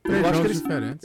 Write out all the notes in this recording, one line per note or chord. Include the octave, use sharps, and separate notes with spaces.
E4 F#4
D4 E4
C#4